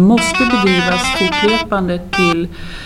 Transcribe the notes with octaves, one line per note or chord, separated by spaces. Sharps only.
E4
F#4
B3
C4
B3
B3
C4
E4
D4
E4
G4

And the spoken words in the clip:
måste bedrivas fortlöpande till